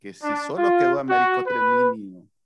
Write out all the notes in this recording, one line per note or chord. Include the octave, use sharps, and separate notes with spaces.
D4
F4
F#4
B4